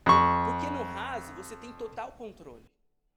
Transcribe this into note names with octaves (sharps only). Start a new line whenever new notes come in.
F2 C#6